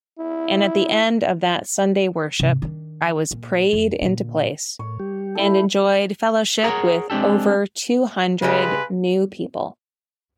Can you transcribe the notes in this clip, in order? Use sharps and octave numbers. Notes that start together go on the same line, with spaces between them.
E4
G#2 C3
D#3 D4
A#2
F2
A#2 D3
A2 C#5
G3 G4
E4 A4
G#4 A#4 C#5 F#5 A#5
G#3 C4 D4 G4 A4
C#3 G3 G#3 B4